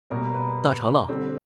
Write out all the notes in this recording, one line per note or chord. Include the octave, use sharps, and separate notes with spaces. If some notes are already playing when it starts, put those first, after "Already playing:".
B2 G3 A#3 A#4
B4
D3 G3 C4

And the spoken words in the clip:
大长老，